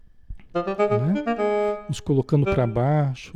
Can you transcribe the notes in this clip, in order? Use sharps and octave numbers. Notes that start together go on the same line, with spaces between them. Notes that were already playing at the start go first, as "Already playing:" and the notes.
F3
G3
G#3
G#3
D4
A#3
G#3
G3